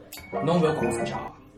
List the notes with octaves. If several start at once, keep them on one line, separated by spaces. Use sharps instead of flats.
C#7
G3 A#4 D#5 F5 C#6
F#6 A6
D2 F3 A#3 F4 C#7 D#7
C#2 D5 F5 B6
G5 B5 C#6